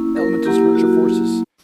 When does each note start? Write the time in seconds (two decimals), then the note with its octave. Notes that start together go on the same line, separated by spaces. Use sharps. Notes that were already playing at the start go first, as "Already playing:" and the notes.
Already playing: A#3 C#4 E4
0.16 A#4
0.45 F#3 A#3 E4 G4
0.75 F#4